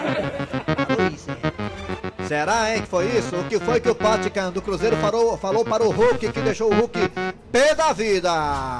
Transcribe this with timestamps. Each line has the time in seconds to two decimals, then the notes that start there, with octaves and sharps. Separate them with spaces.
0.08 C3
0.23 C#3
0.39 C#3
0.53 C3
0.68 D#2 D#3
0.78 C#3 C#4
0.89 C3 C4
0.98 F#2 F#3
1.28 C#3
1.43 D#2 D#3
1.59 G#2
1.89 F#2
2.03 F#2
2.19 F#2
2.75 F#2
2.79 G#2
2.99 C#3
3.09 C3
3.16 A#2
3.25 C3
3.32 D#3
3.40 C#3
3.60 F3
3.70 D#2 D#3
3.85 F#2 F#3
4.00 F#2 F#3
4.80 F3
4.90 D#2 D#3
5.51 C#3
5.66 A#2
5.81 G#2
5.91 F#2
6.01 G#2
6.11 C3
6.26 A#2
6.36 C#3
6.41 C3
6.71 G#2 G#3
6.94 F3
7.01 F#2 F#3
7.17 F#3